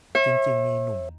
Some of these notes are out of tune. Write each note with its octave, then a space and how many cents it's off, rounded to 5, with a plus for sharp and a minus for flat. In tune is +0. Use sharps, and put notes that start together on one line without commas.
C#5 -40 E5 +0